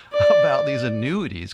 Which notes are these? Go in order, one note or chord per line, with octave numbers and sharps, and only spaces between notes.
D5